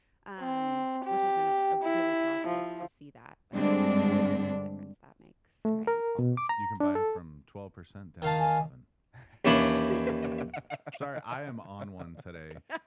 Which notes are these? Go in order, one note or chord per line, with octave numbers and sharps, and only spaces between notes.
C4
G4
E4
F3
G2 D3 G#3 C4 D4
A3
A#4
B2
D6
A#5
D4
A4
D#3 F5 A5
G#5
D#2 E3 C#4 D4 B5